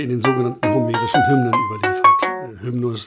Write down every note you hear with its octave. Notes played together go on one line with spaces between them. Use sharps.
G4
D#4
A#4
F#5
C6
F#4
C#6
F#3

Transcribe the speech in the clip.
in den sogenannten homerischen Hymnen überliefert. Hymnus,